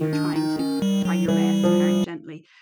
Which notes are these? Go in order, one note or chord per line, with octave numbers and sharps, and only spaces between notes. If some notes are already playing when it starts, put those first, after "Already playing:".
Already playing: D#3
D4
D#4
C#4
G3
F#3
E3 G3
F3